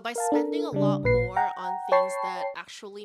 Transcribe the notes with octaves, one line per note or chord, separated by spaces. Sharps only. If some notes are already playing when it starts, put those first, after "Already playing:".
A#4 F5 A5
D4 A4 A#4
C#3 G3 D4
A1 A#2 B4 C7
F#5 G5 A#5
C#5 G5 A5 B5 C#6 C7